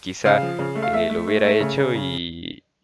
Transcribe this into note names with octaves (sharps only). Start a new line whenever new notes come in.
C#3 F5
F3
C#3
A3
F5
A3 E5
A3
A3
A3
C#3
C#3
C#3